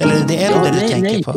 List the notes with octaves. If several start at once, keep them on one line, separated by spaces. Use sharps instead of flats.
A#1 G#2 D#3 G#3 B3 A#4
G#4
F#4